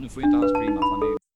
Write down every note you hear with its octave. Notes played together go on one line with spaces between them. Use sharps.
D4
B4
A5
D#4
B5
A4